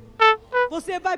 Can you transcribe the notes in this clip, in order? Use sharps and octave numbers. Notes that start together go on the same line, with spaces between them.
A4
B4